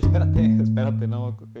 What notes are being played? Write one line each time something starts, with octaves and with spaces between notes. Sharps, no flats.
F#2 D#3
A2